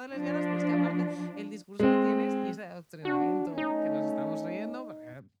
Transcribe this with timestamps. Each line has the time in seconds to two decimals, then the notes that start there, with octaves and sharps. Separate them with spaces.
0.15 F3 D4
1.79 G#3 C4
3.05 D4 F#4
3.58 A3 C#4 D#4